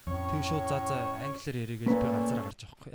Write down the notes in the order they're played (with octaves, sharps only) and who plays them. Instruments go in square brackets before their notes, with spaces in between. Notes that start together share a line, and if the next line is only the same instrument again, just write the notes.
[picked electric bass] F2 [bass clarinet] A2 [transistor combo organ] C#4 C#5
[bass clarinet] A#2 [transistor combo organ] A3 C#4 [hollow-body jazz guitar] A#3 B4 A#5